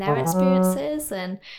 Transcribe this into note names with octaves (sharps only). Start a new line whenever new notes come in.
D3
C3
E3
F#3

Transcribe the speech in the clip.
their experiences. And